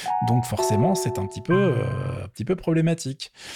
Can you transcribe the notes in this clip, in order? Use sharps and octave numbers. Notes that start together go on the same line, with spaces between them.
F#5 G#5 A#5
F#4 E5 A5
C3 C6 G6